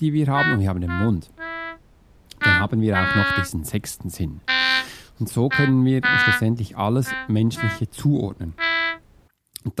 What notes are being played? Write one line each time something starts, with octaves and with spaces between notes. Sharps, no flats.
F#4
F4
E4
D4
C#4
C4
C4
B3
C4
E4
E4